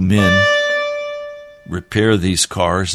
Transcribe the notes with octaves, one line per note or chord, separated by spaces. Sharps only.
D5